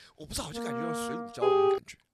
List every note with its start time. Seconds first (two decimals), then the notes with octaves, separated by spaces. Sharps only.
0.54 A#3
1.42 G4 G#4